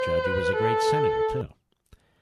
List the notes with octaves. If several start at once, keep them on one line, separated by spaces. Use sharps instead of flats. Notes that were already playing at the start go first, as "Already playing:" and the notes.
Already playing: C5
B4
A4